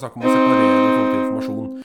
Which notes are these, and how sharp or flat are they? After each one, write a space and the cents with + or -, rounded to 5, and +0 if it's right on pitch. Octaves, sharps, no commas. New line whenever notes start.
C4 +0 D#4 +20